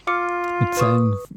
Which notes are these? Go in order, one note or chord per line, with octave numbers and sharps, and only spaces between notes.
F4 D6 F6 C#7
B4 C#6 D#6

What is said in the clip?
mit Zellen